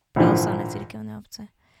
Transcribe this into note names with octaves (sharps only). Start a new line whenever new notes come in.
A#1 G#2 D3 E3 F3